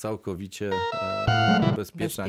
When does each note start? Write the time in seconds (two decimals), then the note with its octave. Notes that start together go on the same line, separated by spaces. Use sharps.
0.72 A#4
0.92 E5
1.27 A2 F5 F#5
1.48 F#3 G#3 A3
1.62 A#2 C#3 E3 G3